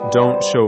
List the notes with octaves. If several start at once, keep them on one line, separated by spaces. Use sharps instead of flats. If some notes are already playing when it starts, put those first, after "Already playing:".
Already playing: B2 G3 B3
C5